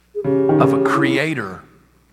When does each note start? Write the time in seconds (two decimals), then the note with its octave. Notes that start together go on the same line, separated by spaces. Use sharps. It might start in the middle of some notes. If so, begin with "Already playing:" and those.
0.15 G#4
0.24 C#3 G4
0.49 D#3
0.59 C#3
0.93 E4